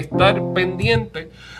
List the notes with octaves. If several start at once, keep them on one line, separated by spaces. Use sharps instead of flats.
C3 F3 C4